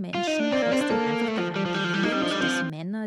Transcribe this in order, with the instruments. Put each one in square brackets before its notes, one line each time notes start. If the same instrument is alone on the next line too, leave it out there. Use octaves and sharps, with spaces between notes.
[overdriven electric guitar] F4
D#4
D4
[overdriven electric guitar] C4 [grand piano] D5
[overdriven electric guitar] A#3
[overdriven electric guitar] C4 [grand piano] C5
[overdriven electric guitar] D4
[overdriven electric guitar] A#3 [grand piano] A4
[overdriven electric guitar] A3
F3
G3
F3
G3
F3
G3
[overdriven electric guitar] A#3 [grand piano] D#4
[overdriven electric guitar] G3
[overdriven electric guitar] F3 [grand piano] D4
[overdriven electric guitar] G3
[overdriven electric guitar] F3 [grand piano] C4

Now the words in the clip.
Menschen trotzdem einfach daran gewöhnt, dass Männer